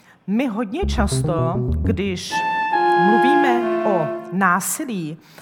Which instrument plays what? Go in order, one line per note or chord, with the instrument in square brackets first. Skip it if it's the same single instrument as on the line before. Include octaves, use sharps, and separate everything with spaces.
[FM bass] C#2
C#2
C3
D#3
B2
B2
D#2
F#2
[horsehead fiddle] A5
[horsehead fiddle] F4 [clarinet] G#5
[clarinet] A3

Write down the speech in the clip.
My hodně často, když mluvíme o násilí